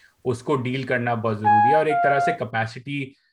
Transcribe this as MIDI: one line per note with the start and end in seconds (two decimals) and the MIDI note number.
1.45 1.77 80
1.90 2.32 77